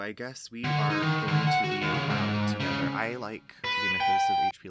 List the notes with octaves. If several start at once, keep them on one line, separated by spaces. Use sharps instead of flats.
D3
D#4
D#3
D3
F#5
F#4
D#2
C#3
G#2
C#3
B4
G5